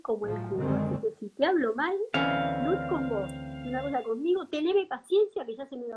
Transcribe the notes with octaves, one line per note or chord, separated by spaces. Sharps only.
A2 F3 F#3 G#3
F#2 D3 D#3 F#3 G#3 C4
D2 E3 C4 C#4 F5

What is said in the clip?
como el culo, así que si te hablo mal, no es con vos, es una cosa conmigo, teneme paciencia que ya se me va